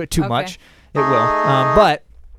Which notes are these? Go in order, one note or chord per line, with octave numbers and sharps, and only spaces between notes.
A3 D#4 G#4 D#5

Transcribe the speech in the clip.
it too Okay. much it will um, but